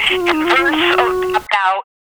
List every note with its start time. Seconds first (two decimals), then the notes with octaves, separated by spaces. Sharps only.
0.09 F#4
0.21 F4
0.33 D#4
0.45 F4
0.57 F4
0.69 D#4
0.81 F4
0.92 F#4